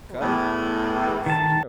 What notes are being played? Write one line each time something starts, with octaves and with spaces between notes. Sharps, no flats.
E2 A2
D#3 A5